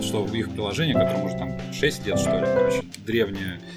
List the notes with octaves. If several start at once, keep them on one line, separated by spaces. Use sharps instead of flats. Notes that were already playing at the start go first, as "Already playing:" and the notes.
Already playing: A2 G3 C4
C3 F#3 C4 E5
E2 C3 G3 D5
E5
C5
B4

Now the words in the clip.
что в их приложение, которому уже там 6 лет, что ли, короче, древнее,